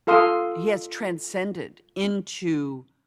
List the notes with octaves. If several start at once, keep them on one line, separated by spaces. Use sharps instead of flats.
F4 A4 F5 C6 D#6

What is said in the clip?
he has transcended into